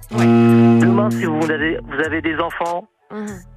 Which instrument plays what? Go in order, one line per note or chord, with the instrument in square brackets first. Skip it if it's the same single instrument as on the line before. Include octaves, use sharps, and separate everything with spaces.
[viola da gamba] A#2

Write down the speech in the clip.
Ouais. Demain, si vous avez, vous avez des enfants, Mhm.